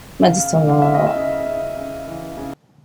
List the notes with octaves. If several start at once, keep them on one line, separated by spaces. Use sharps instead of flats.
C#3 F5
E3
F5
C#3 E5
D#5
E5
C#3
C#3
C#3
E3
C#3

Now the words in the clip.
まずその、